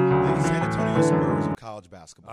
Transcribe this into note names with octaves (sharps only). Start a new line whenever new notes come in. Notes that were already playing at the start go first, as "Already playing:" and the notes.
Already playing: C#3 F#3
D2
E3
E3
A2
A3
D3 E3
F#2
G#3